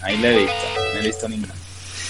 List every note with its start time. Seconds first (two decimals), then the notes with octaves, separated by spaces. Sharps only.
0.10 D4 F4
0.33 A4 B4 G5
0.48 B3 F5 A#5
0.76 A4 C#5 E5 F#5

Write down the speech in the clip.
Ahí le he visto. No he visto ninguna.